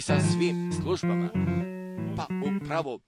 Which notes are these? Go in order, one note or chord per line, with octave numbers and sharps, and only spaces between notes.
G#2 D#3 F#3
F3
F#2 D#3
F3
F#2 C#3 E3 F#3
F3
F#3
A2 E3
F#3
G3
D3